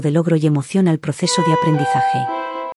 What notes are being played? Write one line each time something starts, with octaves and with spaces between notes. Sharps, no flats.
B4 B5
G5
E4 C5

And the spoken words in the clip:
de logro y emoción al proceso de aprendizaje.